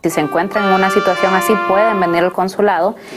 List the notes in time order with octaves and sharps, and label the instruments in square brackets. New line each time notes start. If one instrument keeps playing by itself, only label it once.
[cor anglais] G4
[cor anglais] G4 [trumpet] D5 [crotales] D6 F6 A6
[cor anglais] F4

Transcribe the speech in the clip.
Si se encuentra en una situación así pueden venir al consulado